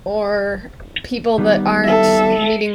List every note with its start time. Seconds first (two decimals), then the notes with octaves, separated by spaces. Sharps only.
1.38 D#3 G3 B3
1.84 A4 E5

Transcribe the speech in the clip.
or people that aren't meeting